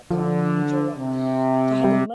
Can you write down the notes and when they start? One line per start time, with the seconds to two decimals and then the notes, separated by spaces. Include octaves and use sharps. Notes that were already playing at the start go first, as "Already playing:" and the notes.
0.11 D3 F3
0.97 C3
1.84 G3